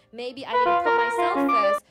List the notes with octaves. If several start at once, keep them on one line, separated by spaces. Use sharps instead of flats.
B4
F4
A#4
A#4
F4
C#4
D6
D5